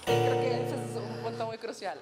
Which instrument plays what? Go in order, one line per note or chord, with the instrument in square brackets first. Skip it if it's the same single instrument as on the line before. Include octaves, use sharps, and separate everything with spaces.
[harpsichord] A#2 D3 A#3 B3 C#4 A#4